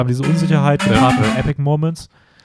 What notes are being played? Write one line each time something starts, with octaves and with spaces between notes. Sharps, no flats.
F#3
G3
C4
B3
A3